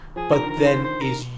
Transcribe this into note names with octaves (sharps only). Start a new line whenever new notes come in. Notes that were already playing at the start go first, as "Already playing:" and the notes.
F3 G#4
D#3 A#4
D3
A#4
D#3
D3 C5
C5
A#4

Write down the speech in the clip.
but then is